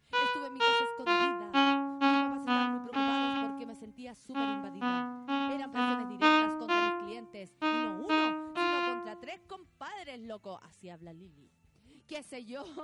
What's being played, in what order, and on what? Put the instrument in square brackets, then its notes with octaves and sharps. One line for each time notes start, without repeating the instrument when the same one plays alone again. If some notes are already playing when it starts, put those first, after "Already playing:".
[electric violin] B4
A#4
F4
C#4
C#4
B3
C#4
C#4
B3
C#4
B3
D#4
F4
D#4
D#4
F4